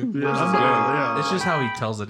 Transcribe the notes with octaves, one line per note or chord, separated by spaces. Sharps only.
A#3 C#4 D#6
G#4
G5 B5